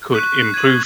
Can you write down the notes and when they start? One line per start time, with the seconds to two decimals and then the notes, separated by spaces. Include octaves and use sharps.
0.12 C#6 F#6 B6 D#7
0.54 G#6 D#7 F#7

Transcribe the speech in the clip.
could improve